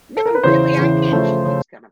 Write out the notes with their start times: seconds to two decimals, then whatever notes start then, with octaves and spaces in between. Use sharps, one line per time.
0.17 A4
0.26 A#4
0.35 B4
0.43 E2 C#3 E3 C5
0.77 E2 C#3 E3
1.12 C#3 F3 A3
1.45 C#3